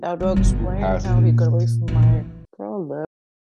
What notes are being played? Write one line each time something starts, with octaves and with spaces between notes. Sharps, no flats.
C3 G3
G1 B2
A#2
A#1
E3